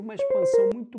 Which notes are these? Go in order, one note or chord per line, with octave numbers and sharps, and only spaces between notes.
C#5
C5
C5
A#4